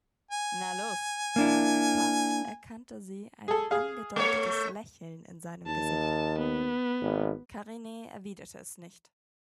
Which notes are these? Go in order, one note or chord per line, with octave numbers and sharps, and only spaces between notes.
G#5
A#3 D4 E4
G#4 A4
G#4 F5
A3 C#5
D#2 A5
B3
G#1